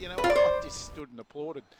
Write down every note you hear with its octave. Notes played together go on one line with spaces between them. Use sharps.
B4
F4
D5
C5